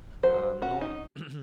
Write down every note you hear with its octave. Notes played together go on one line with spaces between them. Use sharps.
F#3 C5
C#4 F#4
D#4